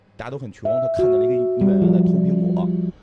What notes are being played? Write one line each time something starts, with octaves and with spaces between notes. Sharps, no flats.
E5
F#4
G3
F3